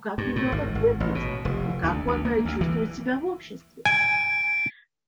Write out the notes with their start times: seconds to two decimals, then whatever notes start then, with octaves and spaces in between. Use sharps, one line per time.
0.18 G2
0.36 A2
0.52 G#1
0.75 G#1
1.00 A1
1.15 B2
1.45 F1
1.83 D2
2.07 D2
2.25 A#3
2.45 D2
2.61 E3
3.85 G#5 D7